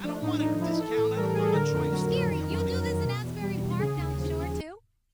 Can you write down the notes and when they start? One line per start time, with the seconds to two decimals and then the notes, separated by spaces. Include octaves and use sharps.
0.04 F3 D4
0.22 A2 D#4
0.41 A2 D#4
0.60 F3 E4
0.79 E3 A4
0.98 A2
1.16 G3 A#4
1.34 A2 G#4
1.43 A4
1.53 D3 A#4
1.73 F2
1.91 F#3
2.10 F2
2.29 D#3
2.47 F#2
2.67 F#3
2.85 F#2
3.04 B2
3.23 E2
3.41 G3
3.61 E2
3.79 C#3 G#4
3.98 D#2
4.17 F3